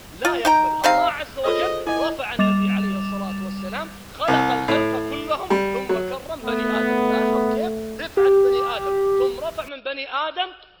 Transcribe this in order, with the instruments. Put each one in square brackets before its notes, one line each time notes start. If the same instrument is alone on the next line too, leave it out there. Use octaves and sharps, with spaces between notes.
[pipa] F4
D#4 G5 A#5
G3 C4 D#4 F5
[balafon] F4 A4 C#5 [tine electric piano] G#4 C5 [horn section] D#5
[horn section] B3 D5 G#5 [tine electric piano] E4 D#5
[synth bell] G3 D6 A6 E7 F7
[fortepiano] C2
A2
G3
F#3
[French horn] A3 [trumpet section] B3
[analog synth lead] G4